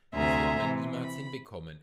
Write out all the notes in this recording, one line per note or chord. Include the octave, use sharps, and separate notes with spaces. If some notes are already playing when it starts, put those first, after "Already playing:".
D2 C3 E5 G#5 A#5 C6
C3 E3
B5